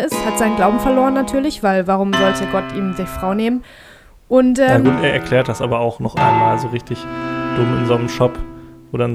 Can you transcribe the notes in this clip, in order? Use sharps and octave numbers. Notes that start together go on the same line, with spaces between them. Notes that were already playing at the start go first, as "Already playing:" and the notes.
G#3 F4 B4
C3 E5 C6 A6 F#7
E2
E2 F3 F#3
C3 B3 E4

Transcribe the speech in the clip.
ist. Hat seinen Glauben verloren natürlich, weil warum sollte Gott ihm die Frau nehmen? Und, ähm, ja gut, er erklärt das aber auch noch einmal so richtig dumm in so einem Shop, wo dann